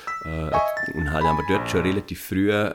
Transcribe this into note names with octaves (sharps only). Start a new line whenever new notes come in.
E6 B6
D#5 E5 G#5 C#6
A6
G#5 B5
A#1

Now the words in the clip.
äh, und hatte aber dort schon relativ früh